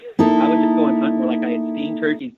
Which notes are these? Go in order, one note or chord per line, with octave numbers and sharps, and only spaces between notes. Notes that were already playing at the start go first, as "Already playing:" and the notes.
A#3 D#4 E4 A4